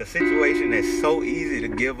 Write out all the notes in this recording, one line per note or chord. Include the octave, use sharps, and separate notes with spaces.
D4 F4 F#4 B6 C#7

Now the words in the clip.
a situation that's so easy to give